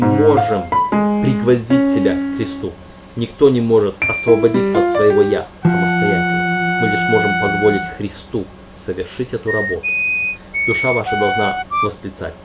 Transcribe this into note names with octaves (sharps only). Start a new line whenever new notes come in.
G#2
F5
B5
G#3
C#4
D7
E4
G3
F4
D5
G4
F3 F#5
A#6
D#7
C#7
F#5
D6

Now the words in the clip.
можем пригвоздить себя к кресту. Никто не может освободиться от своего «я» самостоятельно. Мы лишь можем позволить Христу совершить эту работу. Душа ваша должна восклицать,